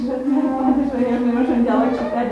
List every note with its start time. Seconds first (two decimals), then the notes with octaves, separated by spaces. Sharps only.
0.25 C4
0.98 B3
1.12 C4
1.16 B3
1.34 C4
1.54 B3
1.66 D4
1.71 C4